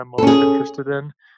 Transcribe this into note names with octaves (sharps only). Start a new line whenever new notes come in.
C#4 G#4 A4